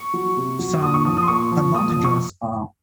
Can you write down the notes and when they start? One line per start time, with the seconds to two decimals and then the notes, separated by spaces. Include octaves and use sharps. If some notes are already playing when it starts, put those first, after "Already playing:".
Already playing: C#6
0.14 F#3
0.37 C3
0.59 F#3
0.82 A#2 D#6
0.94 C#6
1.05 F3 D#6
1.17 D#6
1.23 C6
1.28 A#2 C#6
1.52 F3
1.74 A#2 D#6
1.90 D#6
1.96 F3
2.05 C#6